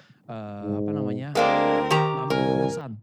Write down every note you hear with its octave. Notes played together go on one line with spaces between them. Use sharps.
G#2
D2 G#3 A#3 C4 D4 A#4
D#3 G4 A#5
C2 A#4 G#5